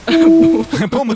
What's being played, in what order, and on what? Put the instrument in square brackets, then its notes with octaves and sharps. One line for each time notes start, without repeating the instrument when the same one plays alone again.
[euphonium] E4